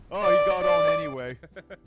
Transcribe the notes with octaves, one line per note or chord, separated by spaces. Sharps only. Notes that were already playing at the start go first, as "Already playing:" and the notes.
D5
D5